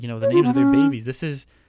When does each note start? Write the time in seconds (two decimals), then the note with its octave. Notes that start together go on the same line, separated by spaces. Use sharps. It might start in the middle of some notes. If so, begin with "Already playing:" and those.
0.21 C#5
0.32 F4
0.42 B3
0.53 C#4